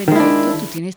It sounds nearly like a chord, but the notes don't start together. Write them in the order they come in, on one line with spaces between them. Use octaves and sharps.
D#3 G#3 E4 D4